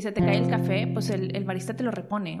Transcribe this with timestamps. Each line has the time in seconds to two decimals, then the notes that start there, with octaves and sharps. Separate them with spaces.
0.19 C3 F3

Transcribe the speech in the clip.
se te cae el café, pues el, el barista te lo repone.